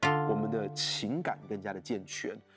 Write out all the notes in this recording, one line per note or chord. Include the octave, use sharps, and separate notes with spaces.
D3 F4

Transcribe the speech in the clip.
我们的情感更加的健全，